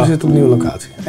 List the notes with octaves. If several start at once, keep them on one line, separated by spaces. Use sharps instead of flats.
E3 B3 E4